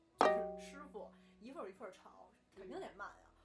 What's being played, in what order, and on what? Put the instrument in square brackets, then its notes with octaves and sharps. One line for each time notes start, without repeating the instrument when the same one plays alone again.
[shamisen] F#3 G4 D#5